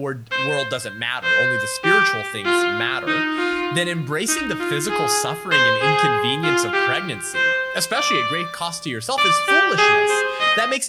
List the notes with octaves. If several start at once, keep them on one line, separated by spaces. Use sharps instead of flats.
C5
C5
G4
F4
D#4
F4
D#4
F4
G#4
C5
G#4
F4
G4
C5
D5
D5
G4
G#4
C5
D#5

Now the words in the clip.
world doesn't matter, only the spiritual things matter, then embracing the physical suffering and inconvenience of pregnancy, especially at great cost to yourself, is foolishness. That makes